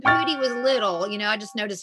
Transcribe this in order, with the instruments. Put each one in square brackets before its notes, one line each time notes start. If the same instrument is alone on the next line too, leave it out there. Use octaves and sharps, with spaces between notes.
[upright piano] G5 C#6 F6 A6